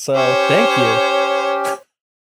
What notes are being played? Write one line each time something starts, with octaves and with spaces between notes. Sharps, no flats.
C#4 G4 C5 C#5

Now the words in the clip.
So thank you.